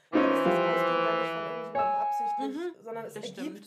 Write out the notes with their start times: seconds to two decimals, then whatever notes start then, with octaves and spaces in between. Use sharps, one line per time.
0.13 E3 C#4 D#4 F4 C5
0.45 F3 G3 F5
1.75 C#5 G#5 E6